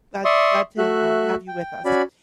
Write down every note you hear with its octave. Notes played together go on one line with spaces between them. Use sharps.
D5 E5 C6 C#6 D#6
A3 F#4 E5 F#6
G5
C#4 F#4 D5 B5